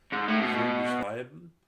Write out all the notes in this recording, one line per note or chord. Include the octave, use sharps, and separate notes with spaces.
G#2
A2
B2